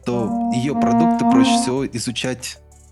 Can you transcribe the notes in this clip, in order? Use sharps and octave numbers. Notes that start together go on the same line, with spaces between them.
G3
A#3
A#3
A#3
C4
A#3